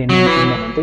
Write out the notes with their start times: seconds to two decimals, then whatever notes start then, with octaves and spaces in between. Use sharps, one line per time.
0.10 F#3
0.26 E3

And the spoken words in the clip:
en un, momento